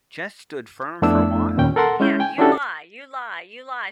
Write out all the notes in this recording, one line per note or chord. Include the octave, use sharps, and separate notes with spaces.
F2 A3 B3 D4 E4 E6
D#2 A#2 C#4 G5
A4 A#4 F#5 C6
G#3 C#4 E4 G6
G5 G#5
C#4 D4 E4 F#4 G4 A4